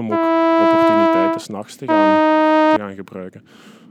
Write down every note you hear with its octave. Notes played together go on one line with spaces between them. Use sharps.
E4
D#4